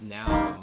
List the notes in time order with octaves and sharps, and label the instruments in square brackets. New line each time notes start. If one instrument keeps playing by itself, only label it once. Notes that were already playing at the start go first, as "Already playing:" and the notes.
[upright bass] C#3 [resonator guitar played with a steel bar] G3 A#3 D#4